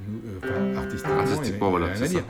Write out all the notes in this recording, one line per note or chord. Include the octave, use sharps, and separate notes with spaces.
C3
G3
D2 D#3 G3 G4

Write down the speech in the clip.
enfin, artistiquement, Artistiquement, il y a- voilà, rien c'est à ça, dire.